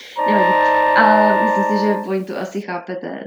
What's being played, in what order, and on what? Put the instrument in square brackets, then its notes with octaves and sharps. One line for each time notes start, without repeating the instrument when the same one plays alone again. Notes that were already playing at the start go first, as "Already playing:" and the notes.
[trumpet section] D#4 C5 D5 A5 A#5